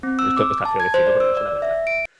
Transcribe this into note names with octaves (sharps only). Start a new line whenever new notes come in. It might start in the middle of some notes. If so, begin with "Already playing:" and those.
C4
E6
D6
A5
G#6
C5
D5
E6
D5
E5
D7